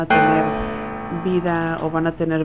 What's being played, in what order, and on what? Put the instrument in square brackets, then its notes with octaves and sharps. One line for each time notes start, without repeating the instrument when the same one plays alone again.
[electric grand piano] G1 A3 G5 F#6 C7 D#7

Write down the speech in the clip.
a tener vida o van a tener